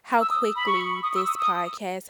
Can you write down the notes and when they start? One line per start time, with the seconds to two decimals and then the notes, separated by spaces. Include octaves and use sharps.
0.21 E6
0.30 D#6
0.56 B5
0.67 C#6
1.03 D#6
1.16 E6
1.27 D#6
1.39 D#6